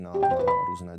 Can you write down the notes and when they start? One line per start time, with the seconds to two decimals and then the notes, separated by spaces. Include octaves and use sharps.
0.14 G4
0.23 G5
0.31 C5
0.39 B4
0.48 B5